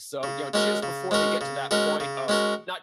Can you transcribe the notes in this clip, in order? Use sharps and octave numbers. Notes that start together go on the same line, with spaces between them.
C#3
G#3 C#4 F#4 A#4
C#3
G#3 C#4 F#4 A#4
C#3
G#3 C#4 F#4 A#4
C#3
G#3 C#4 F#4 A#4